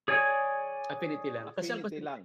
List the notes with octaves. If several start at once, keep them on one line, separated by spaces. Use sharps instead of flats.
G#4 C#5 D5 G#5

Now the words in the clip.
Affinity lang. Kasi ang Affinity lang.